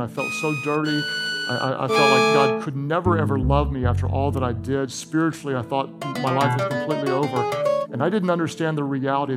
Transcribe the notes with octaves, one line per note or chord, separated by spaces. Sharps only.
D#6
F#6
A3 G#5 D6
G#2
C#2
F#1
F4
B3
F3
B2
G3
B3
D#4
F#4
C4
G#4
D3
C#5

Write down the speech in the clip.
I felt so dirty. I, I, felt like God could never, ever love me after all that I did. Spiritually, I thought my life was completely over. And I didn't understand the reality.